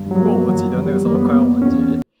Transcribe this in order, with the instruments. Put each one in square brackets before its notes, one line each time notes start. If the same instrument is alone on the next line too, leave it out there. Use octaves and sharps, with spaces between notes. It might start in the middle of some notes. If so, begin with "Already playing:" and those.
Already playing: [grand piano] G2
[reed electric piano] F#3
[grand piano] A#3
[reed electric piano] F#3
[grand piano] F#2 [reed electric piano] F#3
[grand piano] G3
[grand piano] F#2 [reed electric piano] A#3
[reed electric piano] B3
A#3
[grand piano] B3
[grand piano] E2 [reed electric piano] C#4